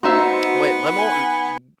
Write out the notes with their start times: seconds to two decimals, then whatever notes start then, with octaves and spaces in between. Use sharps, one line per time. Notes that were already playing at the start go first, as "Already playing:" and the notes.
0.03 B3 D#4 F#4 C5 D#5 E5 A#5 C6
0.99 G#5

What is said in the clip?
ouais, vraiment